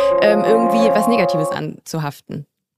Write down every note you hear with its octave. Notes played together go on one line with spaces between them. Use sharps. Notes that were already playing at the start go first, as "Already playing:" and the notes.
Already playing: C#4 C5 D#5
F3
F3
C#4
F3
C4 C#5 F5